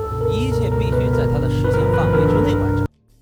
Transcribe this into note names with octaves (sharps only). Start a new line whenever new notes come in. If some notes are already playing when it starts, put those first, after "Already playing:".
Already playing: C#2 G2 A4
B2
A#4
C#2
B2 A#4
C#2 A#4
B2 B4
G#1 A#4
G2
D3
B4
F3 A#4
G#1 B4
G2 A#4
A4
C2 A#4
C3